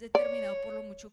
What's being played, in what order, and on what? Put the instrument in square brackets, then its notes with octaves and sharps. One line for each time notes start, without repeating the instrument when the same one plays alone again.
[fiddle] C#5 [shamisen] D5